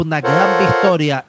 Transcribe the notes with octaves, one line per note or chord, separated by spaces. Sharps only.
F4 A4 A#4 C5 C#5 F#5